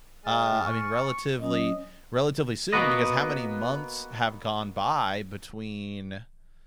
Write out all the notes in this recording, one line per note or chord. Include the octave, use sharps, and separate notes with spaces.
G#3 G#5 F6 A6
C#6
F#3 C#4 D#5
A#3 B3 F#4 B4 D#5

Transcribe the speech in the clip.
Uh, I mean, relatively, relatively soon because how many months have gone by between